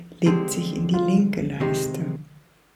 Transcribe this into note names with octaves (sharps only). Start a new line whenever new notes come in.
D3 G#3 C4 G4
F4
C3 D#3 G#3 C4 D#4 G4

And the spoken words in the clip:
legt sich in die linke Leiste